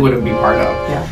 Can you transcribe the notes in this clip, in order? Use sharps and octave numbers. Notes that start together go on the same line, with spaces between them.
F4 G#4 C5 D5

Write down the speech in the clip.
wouldn't be part of. Yeah.